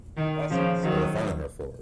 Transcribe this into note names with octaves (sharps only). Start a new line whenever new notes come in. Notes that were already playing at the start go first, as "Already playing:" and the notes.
D#3
C#3 F3
D#3 F#3